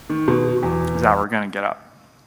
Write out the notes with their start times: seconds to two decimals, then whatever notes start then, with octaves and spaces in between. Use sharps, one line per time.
0.10 D#3
0.28 B2
0.63 E2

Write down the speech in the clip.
Is that we're going to get up.